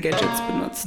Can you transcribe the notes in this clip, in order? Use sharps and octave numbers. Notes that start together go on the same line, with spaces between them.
F#3
A3
A#3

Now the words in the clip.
Gadgets benutzt.